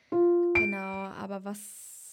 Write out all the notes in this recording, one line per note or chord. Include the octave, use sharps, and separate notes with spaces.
F4
D7